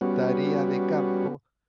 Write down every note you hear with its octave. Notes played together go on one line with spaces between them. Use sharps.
G3 B3 C#4 F#4